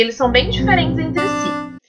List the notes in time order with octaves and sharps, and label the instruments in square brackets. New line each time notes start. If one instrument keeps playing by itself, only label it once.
[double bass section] B1 A2
[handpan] F3 C4
[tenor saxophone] D4